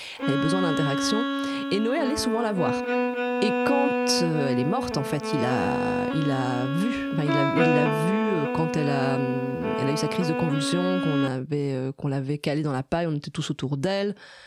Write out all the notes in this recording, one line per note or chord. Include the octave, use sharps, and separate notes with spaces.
C#4
A3
B3
B3
B3
B3
A3
A3
B3
C#4
E4
B3
A3
B3
A3
B3
C#4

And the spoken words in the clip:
elle avait besoin d'interaction. Et Noé allait souvent la voir. Et quand euh, elle est morte, en fait, il a, il a vu, enfin, il a, il l'a vu euh, quand elle a, hum, elle a eu sa crise de convulsion, qu'on avait, qu'on l'avait calée dans la paille, on était tous autour d'elle.